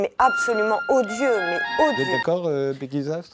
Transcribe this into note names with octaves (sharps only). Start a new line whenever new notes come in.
F6
F6
F5
G#5
A#5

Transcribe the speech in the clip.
absolument odieux, mais odieux. Vous êtes d'accord, Becky